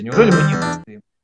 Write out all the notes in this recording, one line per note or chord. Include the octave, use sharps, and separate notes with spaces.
D2
G3 C4
E2
D4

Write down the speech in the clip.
Неужели мы не выстоим?